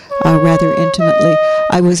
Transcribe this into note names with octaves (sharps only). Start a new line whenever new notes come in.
C#5
D#5